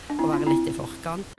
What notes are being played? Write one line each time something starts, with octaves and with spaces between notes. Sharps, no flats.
D4
C4 E4
D4 F4
C4 E4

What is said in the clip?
og være litt i forkant.